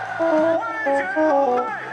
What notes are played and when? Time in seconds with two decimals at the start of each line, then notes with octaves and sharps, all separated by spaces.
0.20 E4
0.32 D#4
0.43 E4
0.86 C#4
1.16 D#4
1.31 C#4
1.46 B3